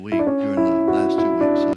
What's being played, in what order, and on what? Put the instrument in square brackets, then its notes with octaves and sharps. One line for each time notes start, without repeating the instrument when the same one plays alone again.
[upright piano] E4
D4
C#4
E4
F#4
E4
D4